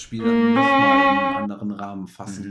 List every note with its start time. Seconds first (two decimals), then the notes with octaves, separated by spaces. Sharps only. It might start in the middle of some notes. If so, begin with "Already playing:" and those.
0.22 A#3
0.56 C#4